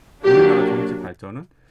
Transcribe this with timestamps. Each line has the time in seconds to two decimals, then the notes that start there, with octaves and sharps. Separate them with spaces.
0.23 F#3 A#3 D4 G4